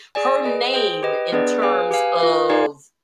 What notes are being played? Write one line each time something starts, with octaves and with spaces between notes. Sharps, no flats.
G#4 D5 G#5
G#4 B4 D#5
G#4 C5 G5
G4 B4 D#5 G5
B3 D4 G#4 B4 D5
G#4 B4 F5 G#5
G4 B4 F5 G#5
F4 B4 F5
D#4 G4 D5 F5 G#5